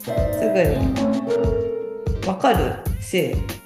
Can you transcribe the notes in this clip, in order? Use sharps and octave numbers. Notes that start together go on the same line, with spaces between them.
D#4 C5 D5 E5
F3 G#3 C4
A3 C4 C#4
A4 A#4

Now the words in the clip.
すぐに分かるし、